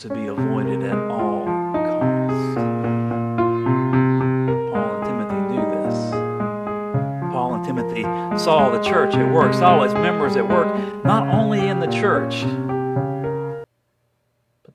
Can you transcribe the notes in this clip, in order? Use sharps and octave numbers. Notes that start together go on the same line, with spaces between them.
C#4
C3
A#4
G#3
F4
F3
D#4
C3
G#4
A#2
A#2
A#2
F4
C3
C3
C3
A#4
G#3
G#4
G3
D#4
A#2
G#4
G#3
G#4
C#3
F3
F3
A#4
F3
G#3
G#3
G4
C3
G#3
G#3
G#4
G3
G#3
G#3
C#3
C#3
G4
A#2
C#4
C3
G4
C#3
A#4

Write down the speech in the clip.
to be avoided at all cost. Paul and Timothy knew this. Paul and Timothy saw the church at work, saw its members at work, not only in the church, but